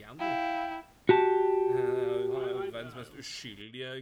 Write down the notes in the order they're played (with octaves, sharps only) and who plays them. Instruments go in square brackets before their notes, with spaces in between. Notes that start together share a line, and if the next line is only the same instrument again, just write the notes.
[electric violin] E4 [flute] F5 [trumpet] G5
[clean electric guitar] F#4 G4 A5